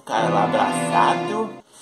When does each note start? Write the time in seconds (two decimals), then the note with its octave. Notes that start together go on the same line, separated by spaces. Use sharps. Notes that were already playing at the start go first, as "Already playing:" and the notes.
0.11 C3 E3 B3 D4 F4
0.51 F4
0.91 F4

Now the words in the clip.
cara lá abraçado.